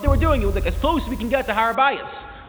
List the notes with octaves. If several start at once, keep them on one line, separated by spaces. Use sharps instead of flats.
D#1 G#1 D#2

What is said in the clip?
they were doing. It was like as close as we can get to Har HaBayis.